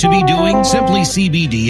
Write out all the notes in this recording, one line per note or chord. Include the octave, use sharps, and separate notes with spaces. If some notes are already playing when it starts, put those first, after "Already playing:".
G4
F#4
E4
C4
C4